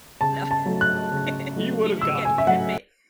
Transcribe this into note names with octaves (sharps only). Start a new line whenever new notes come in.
C#3 A5
A5
F#3 A3
F#6
C#3
F#3 A3
C#3 E6
G#5
E5
F#3 A3 F#5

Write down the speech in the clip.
No. He would have gotten he there. did make